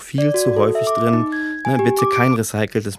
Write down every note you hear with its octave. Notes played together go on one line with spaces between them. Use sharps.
D5
F#4
A4
E5
D6
D#4
G#6
G#5
G4
D6
D7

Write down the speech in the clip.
viel zu häufig drin, ne, bitte kein recyceltes